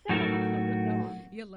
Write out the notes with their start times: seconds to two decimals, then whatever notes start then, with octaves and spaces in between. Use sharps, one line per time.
0.09 A2 F#3 D#4 F#4 A4 A#4